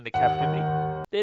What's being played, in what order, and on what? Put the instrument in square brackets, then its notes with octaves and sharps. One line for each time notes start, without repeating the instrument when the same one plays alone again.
[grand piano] D#2 F#5
D#3
D#2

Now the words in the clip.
into captivity, they